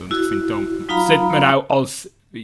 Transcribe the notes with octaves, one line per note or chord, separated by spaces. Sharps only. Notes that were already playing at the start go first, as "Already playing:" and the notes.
E4 F#4
F#3 D#4 F4 F5 A#5 B5